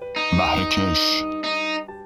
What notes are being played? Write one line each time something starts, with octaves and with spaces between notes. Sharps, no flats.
D#4
D#4